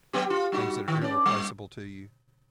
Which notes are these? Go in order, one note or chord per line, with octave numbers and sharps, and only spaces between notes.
F#3 B3 G4
F4
G3 D#4 F#4
D#3
C#4 D5
G3